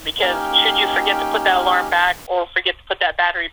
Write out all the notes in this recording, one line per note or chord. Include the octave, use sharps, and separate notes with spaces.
A#3 C#4 D#4 G4 G5 F6